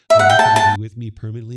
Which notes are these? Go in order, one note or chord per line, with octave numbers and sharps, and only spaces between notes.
E5
F#5
G5
A5
A5